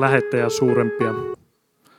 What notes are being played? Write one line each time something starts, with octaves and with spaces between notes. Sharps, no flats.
G#4
A4
G#4
F#4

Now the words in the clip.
lähettäjä suurempia.